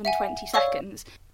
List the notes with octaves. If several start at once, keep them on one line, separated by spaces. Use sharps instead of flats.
E5 F#5 G#5
C#5 D5 F5 C#6 E6